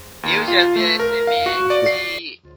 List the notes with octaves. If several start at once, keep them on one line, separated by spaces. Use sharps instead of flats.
D#2
F4
A3
A#4
F5
F#4
D5
C7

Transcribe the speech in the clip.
Eu já vi a SMR de